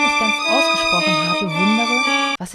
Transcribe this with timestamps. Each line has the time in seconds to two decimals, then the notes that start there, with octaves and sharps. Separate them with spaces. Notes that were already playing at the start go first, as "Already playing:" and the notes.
Already playing: D4 D6
0.44 E4 D#6
0.98 D#4
1.52 D4 D6
2.04 C#4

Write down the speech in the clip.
nicht ganz ausgesprochen habe, wundere, was